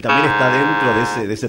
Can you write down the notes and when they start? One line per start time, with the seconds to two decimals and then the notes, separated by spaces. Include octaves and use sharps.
0.08 C#3
0.26 G#2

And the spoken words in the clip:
también está dentro de ese, de ese